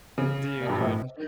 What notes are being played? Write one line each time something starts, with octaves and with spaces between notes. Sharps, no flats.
C#3
G2
A2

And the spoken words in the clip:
Dude, no,